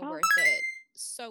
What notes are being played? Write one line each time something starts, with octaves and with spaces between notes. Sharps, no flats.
E6
G#6
B6
C7